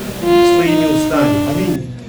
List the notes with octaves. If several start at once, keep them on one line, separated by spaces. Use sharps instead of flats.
F4
D#4
D4